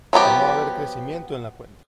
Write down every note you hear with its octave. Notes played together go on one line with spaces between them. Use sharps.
F3 F#3 B3 G4